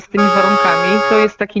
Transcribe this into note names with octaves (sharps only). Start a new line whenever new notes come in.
G#4 C#5 C#6 D#6 F6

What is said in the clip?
z tymi warunkami, to jest taki